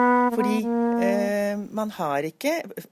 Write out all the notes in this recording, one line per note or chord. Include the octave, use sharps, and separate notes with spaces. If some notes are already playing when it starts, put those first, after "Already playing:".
Already playing: B3
A#3
B3
A#3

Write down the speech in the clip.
Fordi eh, man har ikke